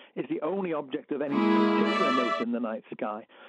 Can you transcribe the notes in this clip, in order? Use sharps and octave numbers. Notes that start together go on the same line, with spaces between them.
G#3 A#3 E4 G#4
D5 E5